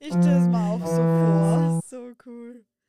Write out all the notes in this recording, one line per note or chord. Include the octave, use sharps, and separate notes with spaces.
F3
E3